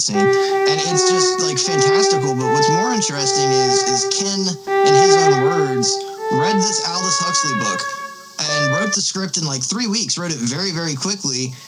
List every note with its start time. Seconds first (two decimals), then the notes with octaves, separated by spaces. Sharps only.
0.15 G4
0.52 G4
0.90 F#4
1.66 G4
2.41 A4
3.17 G4
4.68 G4
6.20 A4
6.96 C#5
8.48 D5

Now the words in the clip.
scene. And it's just like fantastical. But what's more interesting is, is Ken, in his own words, read this Aldous Huxley book and wrote the script in like three weeks, wrote it very, very quickly